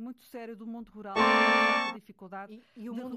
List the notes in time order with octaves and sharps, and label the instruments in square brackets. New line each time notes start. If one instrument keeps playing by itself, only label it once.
[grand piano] A3 C6 [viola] A#3 C4 [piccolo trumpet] D5 [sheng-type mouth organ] A5 C#6